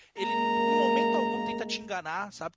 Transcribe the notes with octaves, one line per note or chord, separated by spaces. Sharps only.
F#2 G#3 A#3 A#5